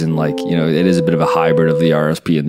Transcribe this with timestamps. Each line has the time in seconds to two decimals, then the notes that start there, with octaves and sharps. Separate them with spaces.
0.10 C4 A4
0.73 B4